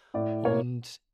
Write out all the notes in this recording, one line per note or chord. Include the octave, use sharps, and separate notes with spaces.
A2 D5
A#3 C#5